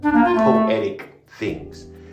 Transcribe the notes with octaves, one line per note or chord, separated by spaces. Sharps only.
D4
A#3
F4
A3